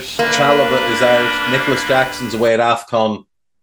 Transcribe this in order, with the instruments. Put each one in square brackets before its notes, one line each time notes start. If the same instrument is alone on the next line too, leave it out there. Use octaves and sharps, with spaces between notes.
[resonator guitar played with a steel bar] A#3 [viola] D4 B4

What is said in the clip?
Chalobah is out. Nicolas Jackson's away at AFCON.